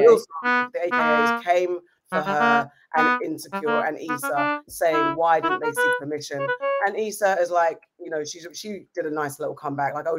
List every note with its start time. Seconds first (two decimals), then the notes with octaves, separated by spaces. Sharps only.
0.44 B3
0.92 B3
1.00 A#3
2.12 F#3
2.26 G3
2.40 A#3
2.96 B3
3.53 G3
3.67 A#3
4.09 B3
4.23 C#4
4.36 D4
4.93 E4
5.43 E4
5.49 F#4
5.63 A#4
5.77 B4
6.39 C#5
6.48 B4
6.62 C#5